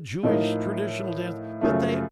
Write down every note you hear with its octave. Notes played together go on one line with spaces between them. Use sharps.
A2 F3 A#3 D#4
F#2 C#3 F3 A3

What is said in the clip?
Jewish traditional dance, but they